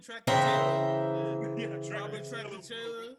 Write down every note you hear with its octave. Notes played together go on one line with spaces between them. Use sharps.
C#3 E3 C5 E5 G5 A#5